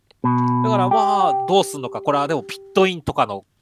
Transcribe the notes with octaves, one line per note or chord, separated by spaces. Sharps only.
B2
G4